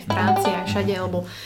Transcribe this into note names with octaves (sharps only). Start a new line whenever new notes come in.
E4
G#4
F#4
G4
D4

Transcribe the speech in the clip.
v práci, aj všade, Mhm. lebo